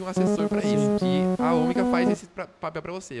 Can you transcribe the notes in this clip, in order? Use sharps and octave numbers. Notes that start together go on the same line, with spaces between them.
F#3
G#3
G#3
G#3
G#3
F#3
B3
B3
G#3